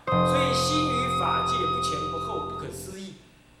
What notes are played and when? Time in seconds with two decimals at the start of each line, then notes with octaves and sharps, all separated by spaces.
0.07 F1 C5 D#6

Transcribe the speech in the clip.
所以心与法界不前不后，不可思议，